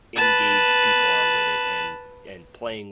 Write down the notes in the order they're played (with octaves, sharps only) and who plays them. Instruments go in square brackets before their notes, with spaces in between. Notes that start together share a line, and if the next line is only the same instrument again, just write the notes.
[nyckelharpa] B4 A5